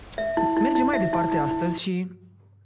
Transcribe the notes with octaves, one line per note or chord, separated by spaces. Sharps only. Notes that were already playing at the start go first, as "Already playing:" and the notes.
E5
E4
E4
E4
E5
E4
E4
E4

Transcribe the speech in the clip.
Mergem mai departe astăzi și